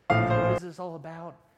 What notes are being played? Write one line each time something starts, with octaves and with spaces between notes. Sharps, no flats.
A#1 A2 F3 F5
C5